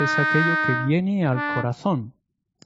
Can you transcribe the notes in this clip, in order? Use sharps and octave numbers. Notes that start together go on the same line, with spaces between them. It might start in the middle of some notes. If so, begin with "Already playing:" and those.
Already playing: D#4
D4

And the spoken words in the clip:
es aquello que viene al corazón